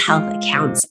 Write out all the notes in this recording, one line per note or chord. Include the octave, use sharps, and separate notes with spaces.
G#3 F4
C3